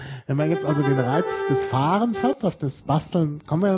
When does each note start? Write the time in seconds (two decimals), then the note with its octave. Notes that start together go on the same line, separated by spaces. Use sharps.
0.39 G4
0.53 G4
0.67 E4
0.82 G4
0.96 B4
1.11 A4
1.25 G4
2.13 G4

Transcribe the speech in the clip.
Wenn man jetzt also den Reiz des Fahrens hat, auf das Basteln kommen wir ja